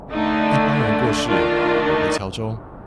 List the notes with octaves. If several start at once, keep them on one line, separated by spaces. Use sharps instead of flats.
D3 A3 D4 D#4
D#3 A3 D4 F4
D#4